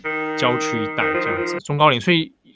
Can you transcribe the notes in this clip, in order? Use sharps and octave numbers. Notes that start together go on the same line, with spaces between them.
D#3
D#3
F3
D#3
F3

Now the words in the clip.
郊区一带这样子，中高龄，所以